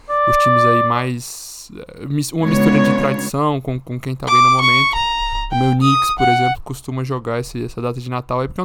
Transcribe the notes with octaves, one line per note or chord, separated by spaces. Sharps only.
D5
C#3 G#3 B3 D4 F4 C#5
D6
C#6
A#5
G5
D#6
F#5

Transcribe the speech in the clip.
os times aí mais. É, uma mistura de tradição com, com quem tá bem no momento. O meu Knicks, por exemplo, costuma jogar esse, essa data de Natal aí, porque é